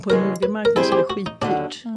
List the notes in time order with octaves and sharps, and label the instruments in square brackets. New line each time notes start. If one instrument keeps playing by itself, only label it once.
[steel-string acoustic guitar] D#2 C#3 E3 G#3 [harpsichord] A#4
[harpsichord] B4
A#4
[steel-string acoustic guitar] G3 C4 E4 G#4 C5 [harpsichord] A4
[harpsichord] G4
F#4
D#4
[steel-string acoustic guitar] D#2 D3 F#3 [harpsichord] D4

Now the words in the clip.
på en mogen marknad så är det skitdyrt mm.